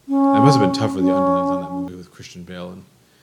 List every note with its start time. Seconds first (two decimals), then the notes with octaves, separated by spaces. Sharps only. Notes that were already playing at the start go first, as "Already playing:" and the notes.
0.09 C#4
0.99 C#4